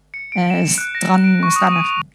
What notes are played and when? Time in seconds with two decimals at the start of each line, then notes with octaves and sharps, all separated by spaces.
0.14 C#7
0.32 D7
0.50 E7
0.78 F#6
0.95 A#6
1.12 E7
1.24 D7
1.43 C#6
1.56 D#6
1.72 D#7
1.84 F7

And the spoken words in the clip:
uh, strand, strander.